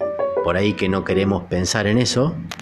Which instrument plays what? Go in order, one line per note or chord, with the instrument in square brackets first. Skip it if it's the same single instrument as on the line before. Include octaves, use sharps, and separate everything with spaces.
[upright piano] D5
C#5
B4
F#4